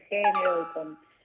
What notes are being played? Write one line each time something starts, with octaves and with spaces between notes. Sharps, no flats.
G#5
D6
E6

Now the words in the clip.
género y con